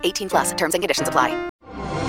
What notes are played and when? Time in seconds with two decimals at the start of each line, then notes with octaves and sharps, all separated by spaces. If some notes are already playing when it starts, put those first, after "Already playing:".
Already playing: D4
0.31 G2 F3
0.97 F2 C3 D#3 D#4
1.21 D#4
1.30 F4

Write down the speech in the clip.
18 plus. Terms and conditions apply.